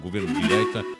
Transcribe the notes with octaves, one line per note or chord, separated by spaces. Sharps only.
G4
B3
D4
A3
F#4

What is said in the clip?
governo de direita,